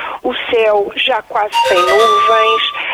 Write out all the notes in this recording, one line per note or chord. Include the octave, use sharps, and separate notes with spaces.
A#5
C5
D#6
E5
D6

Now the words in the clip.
o céu já quase sem nuvens,